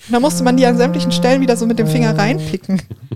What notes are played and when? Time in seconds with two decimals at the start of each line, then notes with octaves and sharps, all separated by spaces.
0.23 F3
1.79 D#3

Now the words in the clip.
Da musste man die an sämtlichen Stellen wieder so mit dem Finger reinpicken.